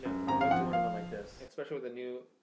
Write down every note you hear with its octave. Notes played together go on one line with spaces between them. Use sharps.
F#2
G#1 A#5
F5
F3 F#5
F5